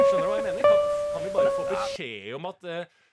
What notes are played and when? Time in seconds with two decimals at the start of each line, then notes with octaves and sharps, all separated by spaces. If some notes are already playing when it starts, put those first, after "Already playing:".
Already playing: C#5
0.64 D5
1.38 C#5